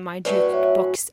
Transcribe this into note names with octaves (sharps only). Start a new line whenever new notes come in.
A2 F#3 C#4 F#4 B4 D5
C#5 E5